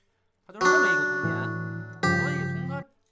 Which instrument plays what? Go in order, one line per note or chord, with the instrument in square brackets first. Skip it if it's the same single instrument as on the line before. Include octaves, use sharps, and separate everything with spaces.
[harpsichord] F#3 D4
[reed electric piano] A2 E3
[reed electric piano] G2 C#3 F3 [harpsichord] G4